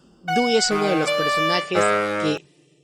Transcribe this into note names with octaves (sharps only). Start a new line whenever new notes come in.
F#5
D#3
D5
G#2